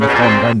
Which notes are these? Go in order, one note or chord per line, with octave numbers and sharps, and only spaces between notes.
C#3
B2
A#2
C4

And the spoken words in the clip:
da Frauen rein